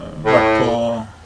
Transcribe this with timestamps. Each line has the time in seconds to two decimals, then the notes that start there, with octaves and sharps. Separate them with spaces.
0.25 A2